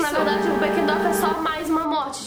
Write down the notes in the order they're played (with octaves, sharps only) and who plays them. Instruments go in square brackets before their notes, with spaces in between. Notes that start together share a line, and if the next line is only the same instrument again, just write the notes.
[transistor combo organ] G3 A3 A#3 G4 G#4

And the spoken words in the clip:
na verdade o Beckendorf é só mais uma morte.